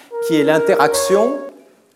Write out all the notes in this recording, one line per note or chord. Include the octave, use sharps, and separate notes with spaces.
A#4
A#4
C#5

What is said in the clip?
qui est l'interaction